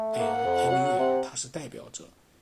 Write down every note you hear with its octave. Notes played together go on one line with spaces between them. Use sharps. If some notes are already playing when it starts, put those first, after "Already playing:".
Already playing: A3
A#3 F#5
F2
F#3
C3